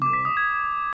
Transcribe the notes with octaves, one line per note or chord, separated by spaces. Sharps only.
D6
B6
D#6
G#6